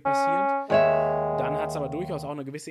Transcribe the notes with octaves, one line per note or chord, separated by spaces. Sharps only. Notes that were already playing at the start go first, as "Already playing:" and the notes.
C#4
D#2 G#3 C#5 E5